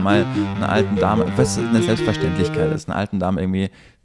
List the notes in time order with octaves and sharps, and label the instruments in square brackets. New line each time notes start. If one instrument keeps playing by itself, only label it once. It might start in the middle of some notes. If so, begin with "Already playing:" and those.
[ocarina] D#4
[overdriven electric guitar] C3 [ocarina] F4
[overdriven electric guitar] G2 [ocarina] D#4
[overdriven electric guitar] G2
[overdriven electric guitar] G2 [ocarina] G4
[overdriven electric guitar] F2 [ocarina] A#4
[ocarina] A#4
[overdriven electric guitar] G2
[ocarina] A4
[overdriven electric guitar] A#2 [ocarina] F4
[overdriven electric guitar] F3 [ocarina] F4
[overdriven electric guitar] D#3 [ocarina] F4
[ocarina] G4
A4
A4
A#4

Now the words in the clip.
Mal einer alten Dame, was eine Selbstverständlichkeit ist, einer alten Dame irgendwie